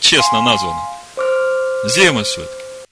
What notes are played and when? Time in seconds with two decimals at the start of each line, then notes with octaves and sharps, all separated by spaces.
0.18 F5 G#5 C6
1.17 C5 D6 F6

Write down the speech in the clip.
честно названо. Зима Светки.